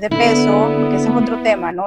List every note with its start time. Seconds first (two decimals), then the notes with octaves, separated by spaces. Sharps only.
0.11 D3 B3 E4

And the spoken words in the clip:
de peso, porque ese es otro tema, ¿no?